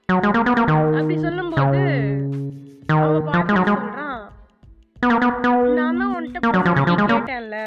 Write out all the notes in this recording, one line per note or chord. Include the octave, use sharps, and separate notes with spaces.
F#3
G#3
A#3
B3
A#3
D#3
C#3
D#3
F3
G#3
F#3
G#3
B3
A#3
B3
B3
A#3
F#3
F3
C#3
F3
G#3
A#3